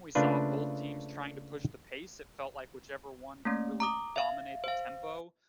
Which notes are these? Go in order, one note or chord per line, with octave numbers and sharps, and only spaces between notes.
C#3 A3 A#3 D4 F4 B4
A3 A#3 C#4
A#5 D6 D#6
E5 F5
C5 F5